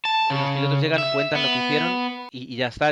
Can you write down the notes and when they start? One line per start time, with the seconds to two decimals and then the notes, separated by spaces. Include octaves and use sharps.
0.05 A5
0.30 C#3
0.98 E5
1.35 B3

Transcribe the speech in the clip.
los pilotos llegan, cuentan lo que hicieron y, ya está.